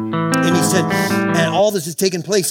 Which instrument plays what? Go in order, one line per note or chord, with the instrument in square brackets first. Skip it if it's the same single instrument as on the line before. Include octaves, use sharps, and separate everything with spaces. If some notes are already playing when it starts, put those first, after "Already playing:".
Already playing: [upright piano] A2
[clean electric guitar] E3
C4
[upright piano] G#2 [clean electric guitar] E3
[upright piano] A2
[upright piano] G#2 [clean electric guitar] E3
[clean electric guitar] G3
[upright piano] A2 [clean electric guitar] G3
[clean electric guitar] E3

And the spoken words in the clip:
And he said, and all this is taking place.